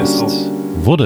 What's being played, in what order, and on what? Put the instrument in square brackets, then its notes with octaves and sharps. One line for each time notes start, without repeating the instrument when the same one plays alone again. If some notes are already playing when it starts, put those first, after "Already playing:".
Already playing: [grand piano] D3 G3 A#3 C#4 F#4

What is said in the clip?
ist. es auch. Wurde